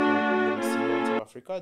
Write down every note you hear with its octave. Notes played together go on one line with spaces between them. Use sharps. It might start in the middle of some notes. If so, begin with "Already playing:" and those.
Already playing: A3 D4 F#4
A#3 C#4 F4 A4